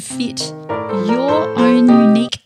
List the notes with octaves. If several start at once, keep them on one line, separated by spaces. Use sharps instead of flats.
C3
D#3
A2 A#4 D5
A4 C5
F3
A#4 D5
A2 A4 C5
F3 A4 C5
C3 D#4 G4